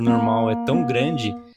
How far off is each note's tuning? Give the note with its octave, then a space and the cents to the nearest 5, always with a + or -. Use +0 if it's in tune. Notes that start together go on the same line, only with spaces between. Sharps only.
A#3 +10
A#3 +35